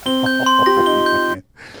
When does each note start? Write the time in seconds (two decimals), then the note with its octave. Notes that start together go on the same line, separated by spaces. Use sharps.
0.06 C4 G7
0.26 G6
0.46 C6
0.66 G4 A#6
0.77 F4
0.86 D#4 G7
1.06 G6